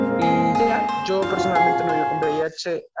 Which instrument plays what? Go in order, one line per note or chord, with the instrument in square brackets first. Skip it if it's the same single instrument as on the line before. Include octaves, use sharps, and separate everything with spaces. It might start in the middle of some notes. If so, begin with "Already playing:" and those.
Already playing: [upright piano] G#3 A#3 C4 [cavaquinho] C5 F5
[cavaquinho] G#4
G#4
C5
[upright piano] F4 [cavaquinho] F5
[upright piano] F#4
F4
[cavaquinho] G#4
C5
D#5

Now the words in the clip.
y ya, yo personalmente no vivo con VIH.